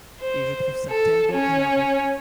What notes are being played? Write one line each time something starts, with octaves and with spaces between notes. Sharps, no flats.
C5
A4
C#4